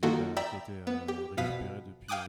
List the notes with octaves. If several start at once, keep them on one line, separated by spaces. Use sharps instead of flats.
D#3 A#3 F4 F#4 A4
D5 E5 G5 A#5 B5 E6
B3
G4
F2 B2 F5 D#6 B6
F5 G5 G#5 D6 D#6 F#6